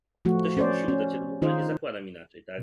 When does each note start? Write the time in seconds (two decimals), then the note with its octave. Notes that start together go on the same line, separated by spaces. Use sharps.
0.25 F3 A3 F#4
0.57 C#4 C5 D5
0.88 C#4
1.42 D#3 D#4 F4 C5 D#5